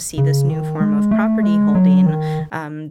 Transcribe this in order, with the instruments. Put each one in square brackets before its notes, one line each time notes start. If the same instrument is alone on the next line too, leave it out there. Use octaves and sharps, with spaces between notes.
[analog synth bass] C#3
D#3
G#3
A3
G#3
F#3
D#3